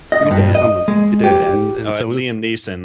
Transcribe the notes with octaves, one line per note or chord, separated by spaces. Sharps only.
D#5
G2
D#5
G#3
G4